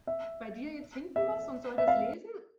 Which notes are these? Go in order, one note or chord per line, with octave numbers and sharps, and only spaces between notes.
E5
E5
E5
F5